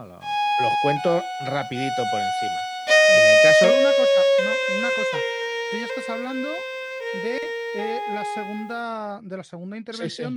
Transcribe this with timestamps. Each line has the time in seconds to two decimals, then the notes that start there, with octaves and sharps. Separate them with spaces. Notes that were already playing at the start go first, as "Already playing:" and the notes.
0.24 G#5
0.99 F#5
1.75 F#5
2.88 D#5
3.64 C#5
4.39 C5
5.14 A#4
5.90 C5
6.28 C5
7.03 A#4
7.79 G#4